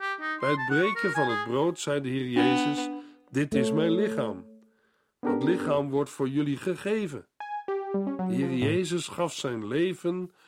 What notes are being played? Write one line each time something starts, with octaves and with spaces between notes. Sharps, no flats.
G4
D#4
C6
A5
F#5
C#6
A#4
G#5
G#4
B3 D4
A3 A4 C#5
B3 C#4 D4 G4 A4 A#4
G#5
G4
G3
C#4
F#3
F3
A2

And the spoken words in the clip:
Bij het breken van het brood zei de Heer Jezus: Dit is mijn lichaam. Dat lichaam wordt voor jullie gegeven. De Heer Jezus gaf zijn leven